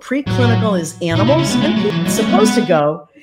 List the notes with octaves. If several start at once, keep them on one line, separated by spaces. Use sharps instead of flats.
A2 F#3
A2
B2 D#4
E4
C#3
C#4
G#3
B3
G#3 A3
F#3
E3
F#3 G#3
A3 C#4
G#3 B3
B3